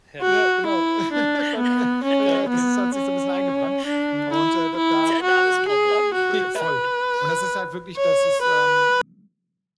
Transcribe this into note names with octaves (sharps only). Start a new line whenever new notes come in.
F#4
E4
D4
B3
C#4
B3
C#4
D4
E4
E4
F#4
G#4
F#4
B4
C#5
B4